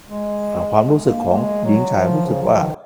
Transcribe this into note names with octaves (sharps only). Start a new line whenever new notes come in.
G#3
A#3
G#3
F#3
F3
C#3
F#3
F3
D#3